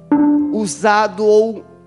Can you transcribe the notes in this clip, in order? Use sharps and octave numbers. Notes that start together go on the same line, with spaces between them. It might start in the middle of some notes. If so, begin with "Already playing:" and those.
D4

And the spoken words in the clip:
usado ou